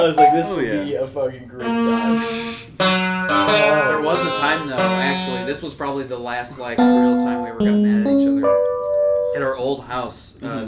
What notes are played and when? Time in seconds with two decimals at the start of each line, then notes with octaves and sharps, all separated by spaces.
0.18 F#5
1.62 A#3
2.80 F#3
3.29 G2
3.48 G#3
4.15 C4
4.78 F#3
6.78 B3 F5 A5
7.60 G#3
8.05 C#4
8.43 B4 D5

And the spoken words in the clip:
I was like, this Oh, will yeah. be a fucking great time. Oh, There was a time though, actually, this was probably the last like real time we ever got mad at each other. At our old house, uh, Mhm.